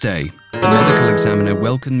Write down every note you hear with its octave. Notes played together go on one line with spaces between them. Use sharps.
A#2
F#3
A3
E3
G#3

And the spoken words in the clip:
day, the medical examiner welcomed